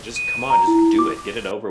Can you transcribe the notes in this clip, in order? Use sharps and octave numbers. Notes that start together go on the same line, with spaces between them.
D#7
A#5
E4
D6
D6